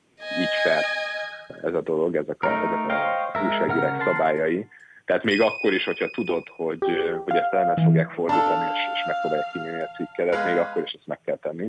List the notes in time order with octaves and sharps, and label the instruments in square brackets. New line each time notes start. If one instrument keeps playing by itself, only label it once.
[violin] D#5 G#5
[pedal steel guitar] A3 D#4 A#4
C5 C#5 D#5 F5 G5
G#3 A#4 E5
C#3 A#4 F#5 F6
A#4 F#5 A5 C6
[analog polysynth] D#7
G4
F5
E3
[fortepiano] D4 A4 [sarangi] F5 [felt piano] A5
[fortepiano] G#3 B4 F5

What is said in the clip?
így fair ez a dolog, ezek, a, ezek az újságírás szabályai. Tehát még akkor is, hogyha tudod, hogy, hogy ezt el fogják fordítani, és, és megpróbálják kinyílni a cikkedet, még akkor is ezt meg kell tenni.